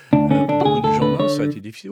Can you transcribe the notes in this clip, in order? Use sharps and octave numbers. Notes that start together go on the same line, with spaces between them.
D2 D4
D3 C#4
D3 D4
F#4
D2 G#4
D2 A4
D3 B4
D3 C#5